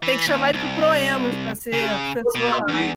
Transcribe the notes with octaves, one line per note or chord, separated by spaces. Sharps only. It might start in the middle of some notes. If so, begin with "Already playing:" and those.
E3
D#2
C2
C#3
B2
E2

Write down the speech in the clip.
Tem que chamar ele para o Proemos para ser professor. Totalmente.